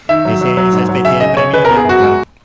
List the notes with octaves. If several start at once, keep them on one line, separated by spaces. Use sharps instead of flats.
D#3 E5
F#3
F#3
F#3
G#2
F#3
C#3 E5
C#3 D#5
C#3 C#5
C#3 B4
A#4
B3
G#4
F#2 F#4
G#3